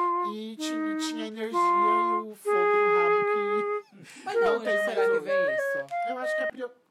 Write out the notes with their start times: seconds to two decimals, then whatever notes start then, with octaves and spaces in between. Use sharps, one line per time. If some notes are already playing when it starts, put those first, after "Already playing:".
Already playing: F4
0.57 D#4
1.52 F4
2.45 G#4
4.34 A#4
4.65 D#5
4.96 A#4
5.27 C#5
5.48 D#5
5.59 C#5
5.90 F5
6.21 D#5